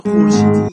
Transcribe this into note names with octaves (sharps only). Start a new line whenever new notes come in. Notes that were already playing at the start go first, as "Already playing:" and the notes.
G#3
D#3
G#2